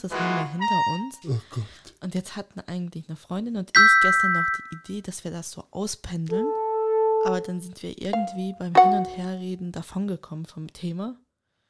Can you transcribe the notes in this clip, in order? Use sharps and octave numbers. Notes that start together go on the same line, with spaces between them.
E3 G#3 A#3 F4 F#4 B4
A#5
E6 G6 B6
A4
F5
F#4 F#5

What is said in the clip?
das haben wir hinter uns. Oh Gott. Und jetzt hatten eigentlich eine Freundin und ich gestern noch die Idee, dass wir das so auspendeln. Aber dann sind wir irgendwie beim Hin- und Herreden davongekommen vom Thema